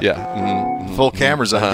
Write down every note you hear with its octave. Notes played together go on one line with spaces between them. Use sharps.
F3 F#5
B3 F4 G#4
C#3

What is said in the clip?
yeah. hmm Full cameras on Uh-huh.